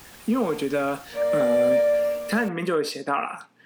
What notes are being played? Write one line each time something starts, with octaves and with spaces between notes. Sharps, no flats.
A#3 D5